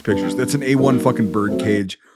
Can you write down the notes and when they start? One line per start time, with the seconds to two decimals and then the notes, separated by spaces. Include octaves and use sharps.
0.10 G3 B3 D4
0.79 F#3 A#3 D#4
1.48 F#3 A3 C4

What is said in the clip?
pictures. That's an A1 fucking bird cage.